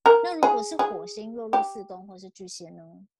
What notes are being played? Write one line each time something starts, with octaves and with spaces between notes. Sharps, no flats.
A#4
G#4
G#4
G4